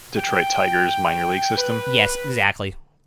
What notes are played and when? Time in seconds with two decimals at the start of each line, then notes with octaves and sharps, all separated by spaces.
0.17 G5
1.57 B4